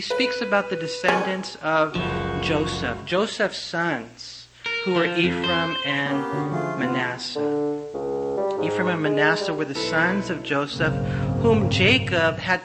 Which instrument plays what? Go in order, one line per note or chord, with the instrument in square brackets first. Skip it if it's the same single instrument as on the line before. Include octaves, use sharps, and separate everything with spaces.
[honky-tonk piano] B4
[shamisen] C#4
[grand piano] F#1 C#2 [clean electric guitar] F3 [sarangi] F#4
[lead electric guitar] A#4
F3
F2
C5
[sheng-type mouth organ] A#3 B3 G4 [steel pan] C#4
[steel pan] D3 F#4
[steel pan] F3 [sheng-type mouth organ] A3 F4 G#4
[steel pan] B3 F4 [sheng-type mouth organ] C5 F#5
[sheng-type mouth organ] G#4
[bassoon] D3
C#2
G3
G#2
G#3
G3
[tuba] B1 [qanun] E4 C5 [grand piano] A4 [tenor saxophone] B4
[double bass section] F#1 B1 G#2 C#3 A#3 C4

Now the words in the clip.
speaks about the descendants of Joseph, Joseph's sons, who were Ephraim and Manasseh. Ephraim and Manasseh were the sons of Joseph whom Jacob had